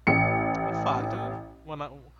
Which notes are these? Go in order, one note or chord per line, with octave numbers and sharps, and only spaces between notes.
A1 C#7